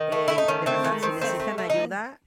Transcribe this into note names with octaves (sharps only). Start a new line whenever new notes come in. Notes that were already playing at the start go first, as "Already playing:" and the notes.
Already playing: D#3
A3
A3 E4
D#4
D#3 C#4
A3 C4
D#3
D#3 C4
A3 C4
A3
A3
D#4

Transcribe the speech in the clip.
eh, de verdad, si necesitan ayuda,